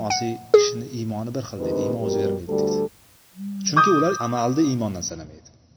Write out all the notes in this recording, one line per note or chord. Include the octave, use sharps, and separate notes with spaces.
F#5
G#4
D2 C3 D#3 G#3 B4
F2 B2 G3 G4 A#4
D2 G3 A4
D6 D#6 G6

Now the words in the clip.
osiy kishini iymoni bir xil deydi iymon o'zgarmaydi deydi. Hmm. chunki ular amalni iymondan sanamaydi.